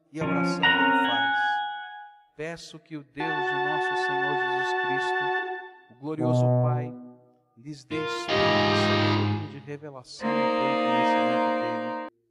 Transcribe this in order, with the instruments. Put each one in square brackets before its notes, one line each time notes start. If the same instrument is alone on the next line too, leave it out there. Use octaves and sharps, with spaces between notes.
[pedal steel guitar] F3 C#4
C4 C#4 A#4 F#5 A#5
F#5 G#5
[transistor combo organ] F#4 A5
[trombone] B2
[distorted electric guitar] F4 [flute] A#4
[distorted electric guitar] G#2 G#5 [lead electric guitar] D#4 F4 [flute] G4
[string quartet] A#3 D#4 C5 D5